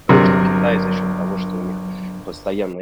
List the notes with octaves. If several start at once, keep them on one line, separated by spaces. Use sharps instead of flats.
G1 C3 F#3 D4 A#4